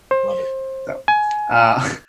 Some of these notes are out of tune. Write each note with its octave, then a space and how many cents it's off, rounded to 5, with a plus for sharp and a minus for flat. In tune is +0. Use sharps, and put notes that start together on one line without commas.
C5 +25
G#5 +20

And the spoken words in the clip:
Love it. Love it. So uh,